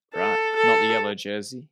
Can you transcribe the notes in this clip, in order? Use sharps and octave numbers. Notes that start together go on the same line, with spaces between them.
A4
A4